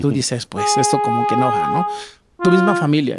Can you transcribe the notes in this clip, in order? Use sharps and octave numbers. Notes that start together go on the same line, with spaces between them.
G#4
F4